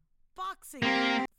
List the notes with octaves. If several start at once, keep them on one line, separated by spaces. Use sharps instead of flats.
A#3 C4 G4